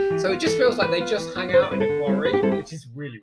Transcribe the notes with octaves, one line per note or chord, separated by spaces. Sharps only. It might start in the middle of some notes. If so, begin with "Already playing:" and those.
Already playing: G4
E3
B3 F4
E3 A4
B3 F4
E3 B4
B3 F4
E3
B3 F4
D5
D3 C5
D5
G3 C4 E4 B4
A4
D3
G3 C4 E4
D3 B4
G4
G3 C4 E4 A4
G4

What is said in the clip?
So it just feels like they just hang out in a quarry, which is really